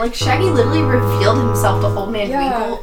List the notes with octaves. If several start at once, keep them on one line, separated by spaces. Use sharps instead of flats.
E2 G#2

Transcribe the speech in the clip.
Like Shaggy literally revealed himself to Old Man Yeah. Wrinkle.